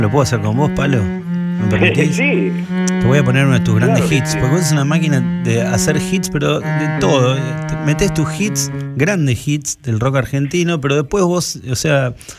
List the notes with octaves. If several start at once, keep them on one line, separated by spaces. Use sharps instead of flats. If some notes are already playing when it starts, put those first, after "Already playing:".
Already playing: D#3
F#3
F3
F#3
F3
F#3
F3
D#3
F3
F#3
D#3
C#3
D#3
C#3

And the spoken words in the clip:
¿Lo puedo hacer con vos, Palo? ¿Me permitís? sí, Te voy a poner uno de tus grandes Claro hits, sí. porque vos sos una máquina de hacer hits, pero de todo. Te- Metés tus hits, grandes hits del rock argentino, pero después vos, o sea,